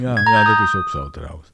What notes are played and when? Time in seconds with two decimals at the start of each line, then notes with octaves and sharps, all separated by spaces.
0.17 G#6
0.27 A#5
0.36 G6
0.46 D#6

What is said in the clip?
Ja, ja, dat is ook zo trouwens.